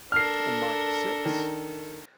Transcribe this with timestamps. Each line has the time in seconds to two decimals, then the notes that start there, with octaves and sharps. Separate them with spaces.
0.12 D4 A4 A#4 F6 C7
1.25 D#3